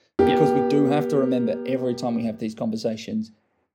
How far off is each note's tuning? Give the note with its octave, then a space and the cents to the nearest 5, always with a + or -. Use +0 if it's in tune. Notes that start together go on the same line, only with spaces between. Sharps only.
B3 -40 G4 +0 A#4 +0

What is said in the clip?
Because we do have to remember every time we have these conversations,